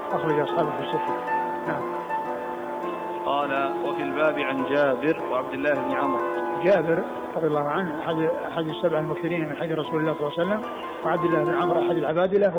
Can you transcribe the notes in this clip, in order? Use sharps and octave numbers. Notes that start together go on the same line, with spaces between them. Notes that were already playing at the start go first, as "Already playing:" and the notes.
Already playing: G#3 D4 F4 D5
B4
A4
F3 B3 D4 G#4
C5
E5
G#5 A5
F3 B3 D4 B5
A5
F3 B3 D4 B5
C6
B5
A5
F3 B3 D4
F3 A3 E4 C5
F3 A3 E4 E5
G#5
G#5
E5
G#3 C4 E4 F5
D5
C5
G#3 C4 E4 B4
G#3 D4 F4
G#3 D4 F4 D5
C5
C5
B4
B3 E4 G#5
B3 E4
A3 C4 E4
A3 C4 E4
A3 C4 F4
A3 C4 F4
B3 E4 B5
C6
B5
B3 E4 C6
D6
C6
F3 A3 C4 F4
C6
C6
F5
F3 A3 C4 F4 F5
E5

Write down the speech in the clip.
أخرج أصحابه في الستة نعم. قال وفي الباب عن جابر وعبد الله بن عمرو. جابر رضي الله عنه أحد أحد السبع المكثرين من حديث رسول الله صلى الله عليه وسلم وعبد الله بن عمرو أحد العبادلة